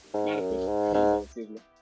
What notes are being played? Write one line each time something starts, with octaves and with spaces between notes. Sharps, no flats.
G#2
F#2
G#2
G#2